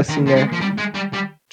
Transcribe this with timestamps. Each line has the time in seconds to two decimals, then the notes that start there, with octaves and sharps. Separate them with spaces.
0.09 D#3
0.27 F3
0.36 G#3
0.52 F3
0.61 G3
0.78 G#3
0.95 G3
1.13 G3